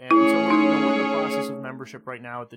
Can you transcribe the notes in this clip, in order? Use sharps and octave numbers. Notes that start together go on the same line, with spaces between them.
A3 C#4 E4 G#4 C#5
D#4